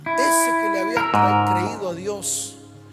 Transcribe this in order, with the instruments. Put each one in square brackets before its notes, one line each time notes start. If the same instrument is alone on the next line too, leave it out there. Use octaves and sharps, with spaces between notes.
[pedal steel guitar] E4
A#4 E6
[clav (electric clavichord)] G#2